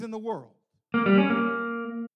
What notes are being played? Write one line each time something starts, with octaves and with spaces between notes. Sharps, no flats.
A#3
G3
C#4
A#3